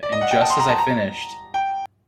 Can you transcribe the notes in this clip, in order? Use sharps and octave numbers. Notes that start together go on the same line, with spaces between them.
D5
D#5
F#5
G5
A5
C6
A#5
A5
A#5
G5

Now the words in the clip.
And just as I finished,